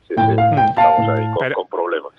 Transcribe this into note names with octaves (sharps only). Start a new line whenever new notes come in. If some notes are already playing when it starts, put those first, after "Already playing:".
A2 G5
F5
G5
F5 A5
A2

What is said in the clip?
Sí, sí, Ujú. estamos ahí con, problemas.